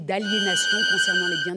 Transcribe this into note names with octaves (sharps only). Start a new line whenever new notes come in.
F#6 G6